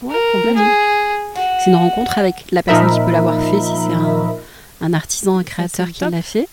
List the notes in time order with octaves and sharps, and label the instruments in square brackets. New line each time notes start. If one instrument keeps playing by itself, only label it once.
[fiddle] A#4
G#4
F#4
[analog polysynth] A#2 F3 D#4 A#4 E5 B5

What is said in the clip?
Ouais, complètement. Mhm. C'est une rencontre avec la personne qui peut l'avoir fait, si c'est un, un artisan, un créateur c'est qui l'a fait.